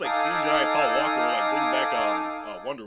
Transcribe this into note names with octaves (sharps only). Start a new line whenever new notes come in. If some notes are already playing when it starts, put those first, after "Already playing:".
D#4 A4 F5 G#5 D6 D#6